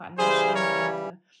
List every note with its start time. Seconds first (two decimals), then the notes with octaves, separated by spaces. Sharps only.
0.18 C#3 E3 G3 G#4 C5
0.55 A#4 C#5